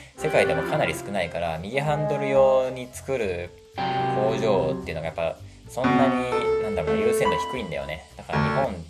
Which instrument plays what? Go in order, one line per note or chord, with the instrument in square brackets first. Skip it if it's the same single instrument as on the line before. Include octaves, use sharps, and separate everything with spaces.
[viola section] C4 C#4 G4 D5 F#5 G5
F3 E4 F5
[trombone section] G#3
[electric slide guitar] C3 F#3 G5
[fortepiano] B2
A4
A3
B5
D2